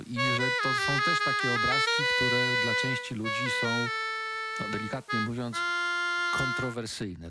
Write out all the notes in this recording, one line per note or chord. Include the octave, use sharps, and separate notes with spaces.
C#5
B4
G#4
G4
G#4
G#4
G4
G#4
A4
A#4
B4
C#5
B4
A#4
A4
G#4
F4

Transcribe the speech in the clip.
i że to są też takie obrazki, które dla części ludzi są, no, delikatnie mówiąc, kontrowersyjne.